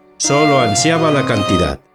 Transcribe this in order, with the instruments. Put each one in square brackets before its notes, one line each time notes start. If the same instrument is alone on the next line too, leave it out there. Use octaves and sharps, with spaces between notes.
[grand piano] D#4 [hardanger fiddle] F5
[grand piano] A#3
F3
A#2
[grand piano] F#4 [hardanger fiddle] D#5
[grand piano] C4
[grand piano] C4 [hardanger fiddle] D#5
[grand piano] F#3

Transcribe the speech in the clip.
solo ansiaba la cantidad.